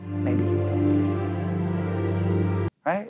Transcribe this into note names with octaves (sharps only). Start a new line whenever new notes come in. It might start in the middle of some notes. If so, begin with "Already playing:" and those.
Already playing: G2 D3 F3 D4 F4
E4 G4
D4 F4
G2 D3 F3 E4 G4
G4 A#4
G4 A#4
G4 A#4